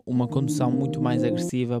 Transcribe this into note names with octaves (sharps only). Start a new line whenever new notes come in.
A#3
D#3
D4
C3
A#3
D#3
D#4
C4
F3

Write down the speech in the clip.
uma condução muito mais agressiva